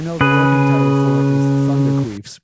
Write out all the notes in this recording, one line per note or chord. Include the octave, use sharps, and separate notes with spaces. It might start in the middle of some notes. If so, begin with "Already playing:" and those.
C#3 G#4 B4